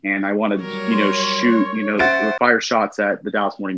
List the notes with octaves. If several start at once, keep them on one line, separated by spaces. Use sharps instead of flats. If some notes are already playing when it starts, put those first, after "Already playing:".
F#3 G3 A#4 C#5
C6
C#4 C5 E5 F#5 A6 D7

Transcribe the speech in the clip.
And I wanted, you know, shoot, you know, the fire shots at the Dallas Morning